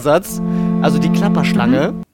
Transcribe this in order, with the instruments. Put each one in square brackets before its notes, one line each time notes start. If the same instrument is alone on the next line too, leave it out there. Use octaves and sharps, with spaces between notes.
[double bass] F3 A3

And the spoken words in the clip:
Satz. Also die Klapperschlange